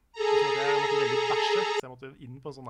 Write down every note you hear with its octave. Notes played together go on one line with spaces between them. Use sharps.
G#4 A4 A#5